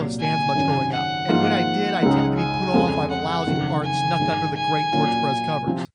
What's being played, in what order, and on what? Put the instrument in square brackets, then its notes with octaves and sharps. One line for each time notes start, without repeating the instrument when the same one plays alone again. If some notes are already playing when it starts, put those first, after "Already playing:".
Already playing: [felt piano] C2 A#2 F#3
[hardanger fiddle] G#5
[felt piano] G#1 F#2 C#3
[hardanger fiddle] F#5
[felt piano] G#2 F3 A#3 F4
C#2 C#3 G#3 D#4
[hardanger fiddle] G#5
[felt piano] F2 C#3 G#3
[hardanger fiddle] F#5
[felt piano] F#1 F2 D#3
[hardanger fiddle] G#5
[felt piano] A#1 G#2 D#3
[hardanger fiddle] G#5
[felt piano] A#2 F#3 A#3 C#4 F4
C3 F3 C4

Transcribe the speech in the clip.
on the stands much growing up, and when I did, I tended to be put off by the lousy art snuck under the great George Perez covers.